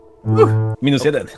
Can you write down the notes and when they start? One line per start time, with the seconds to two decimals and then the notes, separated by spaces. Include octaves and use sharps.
0.25 A2